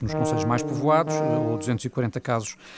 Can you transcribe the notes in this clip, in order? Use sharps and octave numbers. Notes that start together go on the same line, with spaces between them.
D#3
D3
D#3